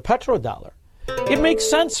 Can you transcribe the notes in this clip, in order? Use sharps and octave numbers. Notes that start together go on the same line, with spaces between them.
C4
B3
G3
A3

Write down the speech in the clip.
petrodollar, it makes sense